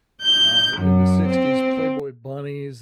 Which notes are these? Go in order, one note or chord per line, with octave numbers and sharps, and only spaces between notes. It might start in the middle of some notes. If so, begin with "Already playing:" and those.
G6
F#2
C4